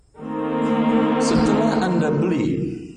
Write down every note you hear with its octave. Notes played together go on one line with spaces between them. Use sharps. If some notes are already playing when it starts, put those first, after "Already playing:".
D#3 A3 A#3 C4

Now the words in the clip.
Setelah Anda beli,